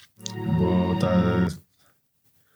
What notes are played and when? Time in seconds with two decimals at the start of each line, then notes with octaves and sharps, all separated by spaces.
0.15 A2 F#3 A#5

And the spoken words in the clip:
buvau ta